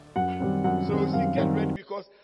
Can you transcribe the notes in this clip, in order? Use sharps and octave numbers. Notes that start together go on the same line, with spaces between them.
F#2 F#5
D#3 G3 C4
F#2 F#5
D#3 G3 C4
F#2 F5
D#3 G3 C4